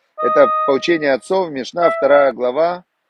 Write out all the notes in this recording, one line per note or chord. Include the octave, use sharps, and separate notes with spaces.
D#5
E5
E5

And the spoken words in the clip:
Это поучение отцов, Мишна, вторая глава,